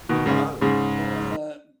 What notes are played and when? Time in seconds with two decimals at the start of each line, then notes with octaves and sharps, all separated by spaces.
0.09 B2 D#3
0.26 G#2 C#3
0.61 G#2 C#3